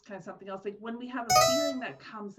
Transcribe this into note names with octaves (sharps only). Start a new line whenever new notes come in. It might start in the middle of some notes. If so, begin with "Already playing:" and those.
F#5
D#5
E5